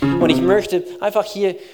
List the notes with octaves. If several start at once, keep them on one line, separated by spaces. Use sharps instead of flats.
C#3
F3
B2
C3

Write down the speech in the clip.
und ich möchte einfach hier